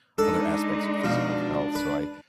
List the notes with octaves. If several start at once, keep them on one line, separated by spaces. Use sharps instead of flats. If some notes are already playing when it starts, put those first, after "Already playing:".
G#3 D4 D#4 A4
B2 F3
B4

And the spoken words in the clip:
other aspects of physical health. So I,